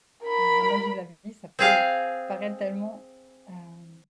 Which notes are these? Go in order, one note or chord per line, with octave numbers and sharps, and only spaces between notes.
A#4 B5
C4 G#4 F5